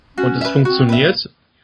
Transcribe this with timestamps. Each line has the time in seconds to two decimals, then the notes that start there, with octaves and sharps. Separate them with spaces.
0.17 C#4 F#4
0.41 B4 E5
0.65 C4 F#4
0.89 B4 E5
1.06 A#3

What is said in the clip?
und es funktioniert,